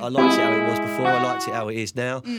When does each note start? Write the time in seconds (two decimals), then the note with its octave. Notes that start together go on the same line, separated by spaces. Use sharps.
0.18 G#3 C4 E4 F4 G4 G#4
1.05 F#4